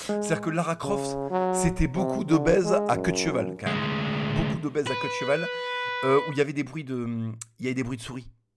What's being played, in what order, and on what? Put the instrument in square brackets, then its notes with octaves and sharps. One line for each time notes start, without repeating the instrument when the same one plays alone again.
[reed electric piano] G#3
[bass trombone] C#3
F#3
C3
D3
G#3
F#2
[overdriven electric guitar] D2 G#3
B4